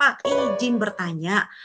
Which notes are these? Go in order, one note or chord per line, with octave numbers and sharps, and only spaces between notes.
C#5
B4
D5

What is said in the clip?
Pak. Izin bertanya,